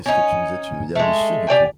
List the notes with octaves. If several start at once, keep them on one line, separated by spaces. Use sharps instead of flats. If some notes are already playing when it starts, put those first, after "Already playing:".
C#4 D#4
G#3 A3
G4 D5 G5 G#5